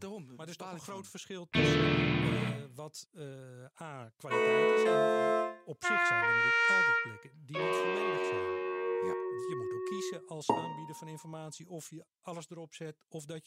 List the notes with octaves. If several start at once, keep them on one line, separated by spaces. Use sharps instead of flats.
B1 E2 A#2 D3 A3
A3 D#4 F#4 B4
F4 C5 E5
F4
A#4
F#4 A#4 C#5
A#5